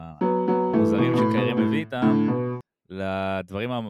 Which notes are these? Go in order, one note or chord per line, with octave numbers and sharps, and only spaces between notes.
F#3 B3
F#3 B3
E3 A3
B2 E3
B2
A2
B2
B2
A2
A2 D3
B2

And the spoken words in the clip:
המוזרים שקיירי מביא איתם, לדברים